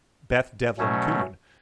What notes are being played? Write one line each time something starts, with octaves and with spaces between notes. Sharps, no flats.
B2 F#3 A3 C#4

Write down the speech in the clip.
Beth Devlin Kuhn,